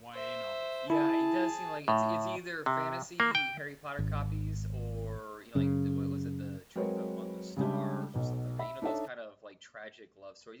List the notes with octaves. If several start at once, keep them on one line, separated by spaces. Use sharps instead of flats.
C5 E5
E4 G#4 A5
A2
C3
A#3
G5
G#1
F#2 C#3
F#3 G#3 C4 A#4 B4 C#5
C#3 G3 G#3 D4 G4
B1 B2
E5 B5
D4 D#4 A4 C#5 E5